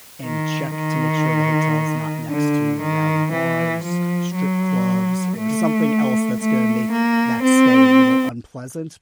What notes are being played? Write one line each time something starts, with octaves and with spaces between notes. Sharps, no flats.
D#3
D#3
D3
D#3
E3
F3
F#3
A3
A3
A#3
C4